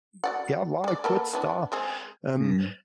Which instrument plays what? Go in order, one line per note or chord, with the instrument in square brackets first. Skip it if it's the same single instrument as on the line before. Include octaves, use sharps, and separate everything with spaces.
[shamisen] F#4 D5 F#5
G#3 D5
A#3 B3 A4
E3 B3 D4
G#3 C4 G#4